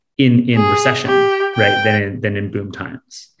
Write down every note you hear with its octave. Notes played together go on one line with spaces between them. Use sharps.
G#4
G4
G5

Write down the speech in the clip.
in in recession right than in than in boom times.